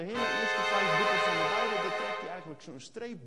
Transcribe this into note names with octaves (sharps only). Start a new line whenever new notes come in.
G#4 A4 C5 D#5 F#5 G5